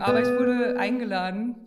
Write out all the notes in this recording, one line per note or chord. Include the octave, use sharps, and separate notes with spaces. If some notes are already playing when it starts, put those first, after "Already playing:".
B3